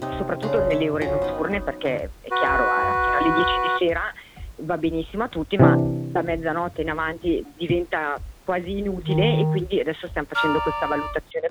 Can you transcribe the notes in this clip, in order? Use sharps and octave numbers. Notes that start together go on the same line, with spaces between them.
C3 D#4
C#3 D4 A#5 C6
C#5 E5
F3 F#3 C#4 A#5
B3 D#4
D3
F#4 B4
C3 E3 D4
D#3
D5 A#5 F6